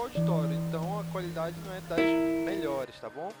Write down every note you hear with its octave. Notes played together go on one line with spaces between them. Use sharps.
E3 D5
E4 A#4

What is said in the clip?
auditório, então a qualidade não é das melhores, tá bom?